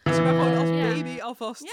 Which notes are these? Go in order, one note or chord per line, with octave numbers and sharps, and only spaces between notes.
E3